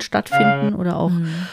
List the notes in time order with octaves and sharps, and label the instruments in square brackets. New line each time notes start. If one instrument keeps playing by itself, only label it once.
[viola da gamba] C#3 [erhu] F5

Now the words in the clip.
stattfinden oder auch